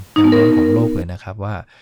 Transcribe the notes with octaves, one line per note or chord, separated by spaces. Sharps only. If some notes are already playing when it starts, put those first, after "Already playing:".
D#4
B3
A#4